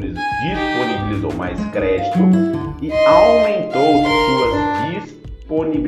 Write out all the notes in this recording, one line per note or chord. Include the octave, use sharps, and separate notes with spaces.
G#5
D#4 G4
C#4
G#3
D#4
F5
F#3
E4
D3
D#5 C6
F5
A#4 C6
D4